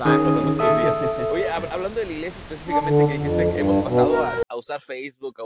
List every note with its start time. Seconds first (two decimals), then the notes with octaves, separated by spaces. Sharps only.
0.05 D#3 C#4 G#4 D#6
0.59 A4 E5 D#6
2.69 D4
2.83 D3
3.18 F2
3.49 G2
3.86 B2
4.10 A#4
4.23 A#4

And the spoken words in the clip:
pasando estos días. Oye, hablando de la iglesia específicamente que dijiste que hemos pasado a, usar Facebook, a